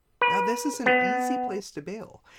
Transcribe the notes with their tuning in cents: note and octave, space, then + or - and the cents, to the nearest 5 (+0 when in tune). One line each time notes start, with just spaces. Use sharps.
B4 -35
B3 +20